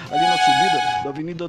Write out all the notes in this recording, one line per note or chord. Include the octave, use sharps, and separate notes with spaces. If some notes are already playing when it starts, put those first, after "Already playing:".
F#5 G#5